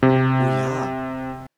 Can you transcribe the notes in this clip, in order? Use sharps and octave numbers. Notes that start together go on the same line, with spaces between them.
C3